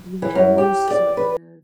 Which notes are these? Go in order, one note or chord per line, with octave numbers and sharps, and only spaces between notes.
E3
F#2
G4
D5
B4